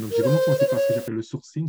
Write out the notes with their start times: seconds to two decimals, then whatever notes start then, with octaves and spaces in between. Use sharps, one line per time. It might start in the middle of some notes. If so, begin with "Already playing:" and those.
0.10 A#4
0.22 C#5
0.25 C5
0.58 C#5
0.67 C5
0.75 C#5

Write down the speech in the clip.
Donc, j'ai vraiment commencé par ce que j'appelle le sourcing.